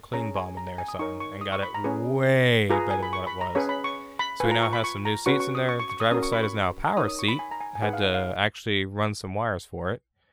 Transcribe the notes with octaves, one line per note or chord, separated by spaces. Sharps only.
C#4 G#4 C#5 A#5
G#5
A#5
A#5
G#5
D#6
D#4 A#4 C#5 C#6
C#6
D#6
C#6
B5
A#5
C#4 G#4 B4
F4 G#4 B4 A#5
A#5
G#5
B5
C#6
B5
A#5
C#4 G#4 B4 C#5
B5
C#6
B5
F4 B4 G#5
A#5
C#6
B5
C#6
A#5
C#4 F#4 B4 C#6
C#6
D#6
C#6
C#6
C#6
D#6
C#4 F#4 A#4 D#6
C#6
B5
C#6
D#4 A#4 C#5 D#6
D#6
C#6
B5
G#5
A#5
G#5
G#5
D#4 G#4 B4 F#5
F5
D#5
F5